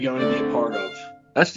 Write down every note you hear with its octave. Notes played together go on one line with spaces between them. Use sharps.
D3 A3 C4 D5
F5